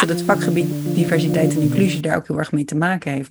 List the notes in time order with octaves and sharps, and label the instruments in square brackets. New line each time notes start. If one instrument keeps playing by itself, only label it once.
[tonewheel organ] F3
D3
D3
F3
D3
D3
B2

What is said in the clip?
dat het vakgebied diversiteit en inclusie daar ook heel erg mee te maken heeft.